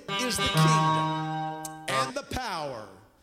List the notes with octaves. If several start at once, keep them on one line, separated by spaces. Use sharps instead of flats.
G3
G3
D#3
C3